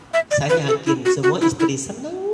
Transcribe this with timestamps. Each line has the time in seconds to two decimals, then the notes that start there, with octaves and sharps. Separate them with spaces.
0.14 E5
0.31 D5
0.50 B4
0.68 A4
0.86 E4
1.05 F#4
1.23 F#4
1.41 E4
1.60 E4